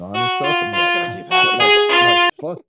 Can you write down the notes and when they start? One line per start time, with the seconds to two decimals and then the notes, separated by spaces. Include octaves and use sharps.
0.15 F#4
0.44 F4
0.73 F4
1.31 F#4
1.60 G#4
1.89 F4